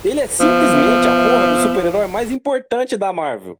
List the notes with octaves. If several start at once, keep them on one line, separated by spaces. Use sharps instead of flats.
F3 B3 E5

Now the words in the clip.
Ele é simplesmente a porra do super-herói mais importante da Marvel.